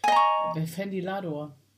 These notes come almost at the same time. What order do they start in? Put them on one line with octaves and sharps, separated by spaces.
G#5 D#5 A#5 C#6